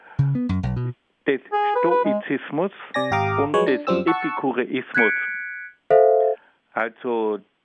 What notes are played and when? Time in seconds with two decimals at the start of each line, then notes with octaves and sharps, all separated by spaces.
0.19 C#3
0.35 B3
0.49 F#2
0.63 B1
0.76 B2
1.53 G#4
1.75 B4
1.91 B4
2.05 G#3
2.94 C3 D5 G#5 A#6
3.11 G#1 G4 F5 A#5 D6 D#6
3.54 F3 F#3 G#3 B4 C#5
3.67 D4
3.87 F#2 F3 G3 C4 G4 E6
4.07 F#5 A5 C#6 E6
4.95 F#6 G#6 B6 C#7 D7
5.90 A4 C5 E5 F5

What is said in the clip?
des Stoizismus und des Epikureismus, also